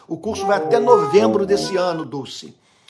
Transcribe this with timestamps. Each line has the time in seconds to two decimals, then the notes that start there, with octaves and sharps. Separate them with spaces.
0.24 F2
0.38 G4
0.52 D#3
0.64 C#3
0.86 G#4
1.15 A2
1.37 D#2
1.63 B4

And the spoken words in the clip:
O curso vai até novembro desse ano, Dulce.